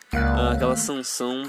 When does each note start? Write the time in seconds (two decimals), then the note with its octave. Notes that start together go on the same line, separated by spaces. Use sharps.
0.13 C#2 A#3 D5 F5 F#5 F#6
0.58 D#3 A3